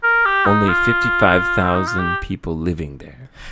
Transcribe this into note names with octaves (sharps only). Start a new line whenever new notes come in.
A#4
G4
D#4
F4
C4
D#4
F4
G4